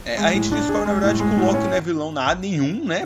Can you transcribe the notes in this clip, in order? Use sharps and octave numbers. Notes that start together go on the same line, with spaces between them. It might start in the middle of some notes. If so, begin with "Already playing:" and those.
G#3
A2
D4
G#4
G#3
A2
G#3
A2
C#4